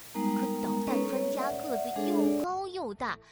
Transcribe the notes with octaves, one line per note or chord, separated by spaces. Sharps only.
G3 G#3 B3 D#4 A#4 A#5
B3 C#4 D#4 A4 B4 C#5
C#5
D5 E5 F#5
G#3 D4 G#4 A4 C#5
D5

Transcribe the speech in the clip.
可导弹专家个子又高又大，